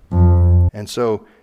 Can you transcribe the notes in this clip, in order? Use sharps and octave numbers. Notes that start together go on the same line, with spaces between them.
F2